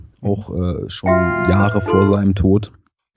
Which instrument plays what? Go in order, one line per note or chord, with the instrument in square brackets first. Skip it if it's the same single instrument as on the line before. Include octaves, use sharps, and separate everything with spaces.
[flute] F4 [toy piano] F#4 E5 G5
[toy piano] B4
[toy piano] D#4 A4 C6 [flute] F4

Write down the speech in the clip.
Auch äh, schon Jahre vor seinem Tod.